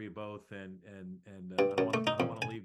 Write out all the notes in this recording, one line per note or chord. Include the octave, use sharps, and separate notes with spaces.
G2
F#2
A3
D#4
F2
G#5